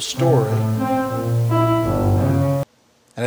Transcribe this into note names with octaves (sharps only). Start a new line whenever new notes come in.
C3
A2
C4
A#2
E4
G1
C#3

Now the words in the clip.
story. And